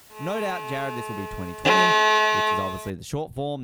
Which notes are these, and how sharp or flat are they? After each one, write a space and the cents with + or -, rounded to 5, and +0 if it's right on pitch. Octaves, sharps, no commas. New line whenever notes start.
A3 -40
A3 -45